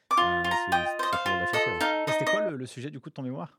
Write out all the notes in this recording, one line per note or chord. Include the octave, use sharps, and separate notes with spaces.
D6
F4
F4
A#5
D#5 G5
C5 D#5
F5
F4
A4 D#5
D#4 F5
D#4 D#5
D#5